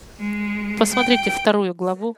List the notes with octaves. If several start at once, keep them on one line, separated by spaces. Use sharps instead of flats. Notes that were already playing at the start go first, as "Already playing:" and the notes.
G#3
G5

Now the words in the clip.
Посмотрите вторую главу,